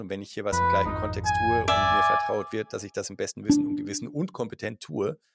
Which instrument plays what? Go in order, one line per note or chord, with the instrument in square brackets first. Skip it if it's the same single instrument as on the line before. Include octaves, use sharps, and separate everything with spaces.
[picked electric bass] F2 [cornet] B4
[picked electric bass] G#1 F2 [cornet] D#4
[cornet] G#5
[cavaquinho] D5 E5 [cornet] G#5
[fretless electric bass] D4